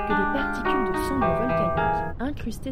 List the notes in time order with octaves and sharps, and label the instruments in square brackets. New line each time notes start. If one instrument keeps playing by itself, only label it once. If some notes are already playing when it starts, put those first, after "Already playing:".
Already playing: [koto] G#3 [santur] G4
[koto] D4
F4
[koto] D#4 [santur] F#4
[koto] D#4
[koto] E3 [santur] G4
[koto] E3
[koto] A#3 [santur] G#4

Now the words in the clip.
que des particules de cendres volcaniques incrustées